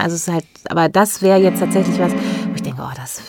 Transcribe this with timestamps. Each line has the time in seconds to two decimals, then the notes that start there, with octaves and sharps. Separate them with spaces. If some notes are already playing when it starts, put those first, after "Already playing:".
1.38 F3 G3 A3 C4 C#4